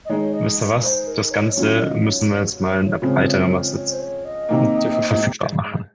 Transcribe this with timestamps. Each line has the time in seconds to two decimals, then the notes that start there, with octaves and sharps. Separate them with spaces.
0.05 D#5
0.09 D#3 G#3 D#4 C#5
0.33 D#5
0.83 C5
1.07 A#4
1.31 C#5
1.56 D#3 F#3 C#4 F4 C#5
1.80 D#5
2.05 C#5
2.29 C#5
3.02 C#3 F3 G#3 C4
3.76 C#5
3.92 C5
3.99 C#5
4.25 D#5
4.49 C3 D#3 A#3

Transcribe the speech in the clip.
wisst ihr was, das Ganze müssen wir jetzt mal in der breiteren Masse verfügbar machen.